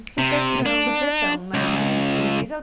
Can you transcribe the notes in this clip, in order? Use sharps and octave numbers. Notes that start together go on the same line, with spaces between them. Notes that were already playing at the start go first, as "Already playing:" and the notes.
C3
D4
C#2